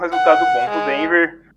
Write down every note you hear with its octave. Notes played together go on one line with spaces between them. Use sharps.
F#5
G#3